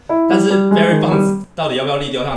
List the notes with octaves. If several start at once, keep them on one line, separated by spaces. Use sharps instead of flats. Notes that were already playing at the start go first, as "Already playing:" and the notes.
E4
G3
G3
G#3
D#3
G3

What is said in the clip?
但是 Barry Bonds 到底要不要立雕像？